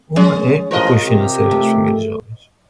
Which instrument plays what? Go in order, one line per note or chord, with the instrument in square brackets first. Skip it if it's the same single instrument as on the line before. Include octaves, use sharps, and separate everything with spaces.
[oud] G#3 [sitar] C#4
[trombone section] A1 F3 [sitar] F4 A#4 D#5
[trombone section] C3 G4
[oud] A3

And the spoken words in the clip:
Uma é apoio financeiro às famílias jovens